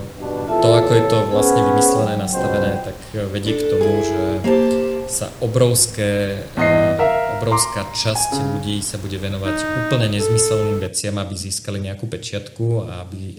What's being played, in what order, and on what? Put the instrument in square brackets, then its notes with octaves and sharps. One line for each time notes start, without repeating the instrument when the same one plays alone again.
[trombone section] G2 B2 D4
[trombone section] E2 C3 A4 [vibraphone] F4 E5 A5
[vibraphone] C#5
[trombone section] B3 C#4 [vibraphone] G#4 C5 F#5
[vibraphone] F#3 G5
[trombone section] C#2 B2 C5
[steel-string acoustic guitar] D4 A4
E4 G#4
A#3 G4 C5 A5
[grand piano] E2 D#5 C7
A#4 E5 F5
A#5 C6 D6
G#5
C#3
[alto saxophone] D#4
A4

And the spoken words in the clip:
to, ako je to vlastne vymyslené, nastavené, tak vedie k tomu, že sa obrovské, e, obrovská časť ľudí sa bude venovať úplne nezmyselným veciam, aby získali nejakú pečiatku a aby,